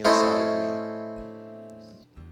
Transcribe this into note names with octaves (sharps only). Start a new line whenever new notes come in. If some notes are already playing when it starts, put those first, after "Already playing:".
A3 C4 C#4 E4 D#5